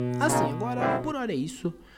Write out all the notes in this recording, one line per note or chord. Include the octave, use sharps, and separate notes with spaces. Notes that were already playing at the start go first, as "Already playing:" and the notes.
Already playing: B2
C#3 F#3 A#3 D#4
F#2 D3 G3 C4 E4